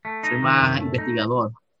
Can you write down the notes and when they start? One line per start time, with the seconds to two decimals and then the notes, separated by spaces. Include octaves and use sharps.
0.05 A3
0.23 D#4
0.42 D#3
0.61 F#2
0.79 A3
0.98 D#4